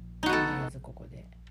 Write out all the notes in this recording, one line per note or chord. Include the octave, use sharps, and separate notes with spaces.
B3 D#4 F#4 A4